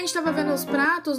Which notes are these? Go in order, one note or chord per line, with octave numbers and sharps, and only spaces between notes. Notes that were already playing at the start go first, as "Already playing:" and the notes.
Already playing: C5
F3 C4 C#5
G4
F4
D#4
G3 A#3 C#4